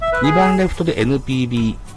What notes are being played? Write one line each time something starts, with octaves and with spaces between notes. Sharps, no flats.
E5
B4
G#4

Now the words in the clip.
2番レフトで NPB